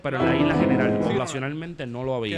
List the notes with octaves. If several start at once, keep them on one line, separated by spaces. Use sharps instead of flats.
F2 C3 E3 E4
D4
B3
G#2 E3 C4
B3
G#3
A2 E3